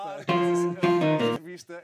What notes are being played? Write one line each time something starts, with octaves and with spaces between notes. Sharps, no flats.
F3 F4
F3 F4
D#3 D#4
A#2 A#3